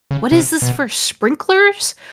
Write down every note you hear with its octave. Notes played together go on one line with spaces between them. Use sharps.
C#3
C3
B2